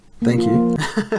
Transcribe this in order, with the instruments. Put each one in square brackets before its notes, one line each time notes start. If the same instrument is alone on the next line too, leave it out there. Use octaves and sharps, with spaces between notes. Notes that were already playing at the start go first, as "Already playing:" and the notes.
[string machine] C#3 F3 [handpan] A#3
[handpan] F4
A#3